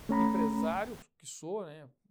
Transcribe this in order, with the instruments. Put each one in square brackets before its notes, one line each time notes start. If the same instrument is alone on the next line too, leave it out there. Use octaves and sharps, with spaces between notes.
[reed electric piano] A3 C#4 A#5 B5